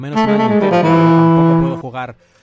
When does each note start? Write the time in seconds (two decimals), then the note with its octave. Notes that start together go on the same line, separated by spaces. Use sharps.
0.15 A3
0.27 G#3
0.38 A3
0.49 G#3
0.60 G3
0.71 F3
0.83 E3